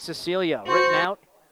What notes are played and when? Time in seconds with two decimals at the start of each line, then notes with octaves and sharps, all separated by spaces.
0.67 F#4 C5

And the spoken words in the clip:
Cecilia, written out